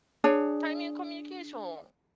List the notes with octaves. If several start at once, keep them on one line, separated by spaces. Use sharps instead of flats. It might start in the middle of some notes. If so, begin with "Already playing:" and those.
D4 G#4 C#5